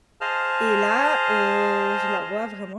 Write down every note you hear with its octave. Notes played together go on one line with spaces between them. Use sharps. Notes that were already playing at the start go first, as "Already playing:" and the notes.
G#4 C5 D#5 F5 A5 F6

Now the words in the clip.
Et là, euh, je la vois vraiment